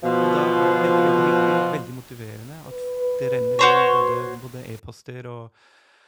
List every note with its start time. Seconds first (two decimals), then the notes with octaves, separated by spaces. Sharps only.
0.04 B2 F3
2.68 B4
3.59 F#4 C5 C#5